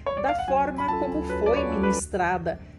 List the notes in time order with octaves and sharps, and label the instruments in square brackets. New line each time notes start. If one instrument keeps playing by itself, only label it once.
[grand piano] C#5
D5
F5
F#5
[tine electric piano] F#3 [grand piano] G#5
[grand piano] B5
[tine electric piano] C#4 F4 A4 [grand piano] A5
[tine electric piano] F#3 [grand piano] B4
[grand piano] D5
C#5
[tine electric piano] C#4 F4 A4
[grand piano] B4